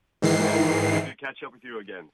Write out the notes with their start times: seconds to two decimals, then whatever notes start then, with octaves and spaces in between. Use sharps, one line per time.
0.22 G#2 D#3 E3 C7